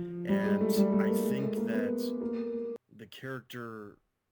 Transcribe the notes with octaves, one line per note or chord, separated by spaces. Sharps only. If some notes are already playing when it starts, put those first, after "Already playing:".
Already playing: F3
G3
G#3
A3
G3
A3
A#3
G#3
A3
A#3
B3
A#3